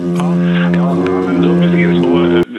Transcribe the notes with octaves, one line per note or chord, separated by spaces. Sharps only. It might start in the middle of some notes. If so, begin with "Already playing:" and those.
Already playing: F2
F#2
F2
F2